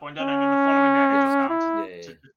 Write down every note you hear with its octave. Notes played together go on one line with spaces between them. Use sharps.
C#4
E4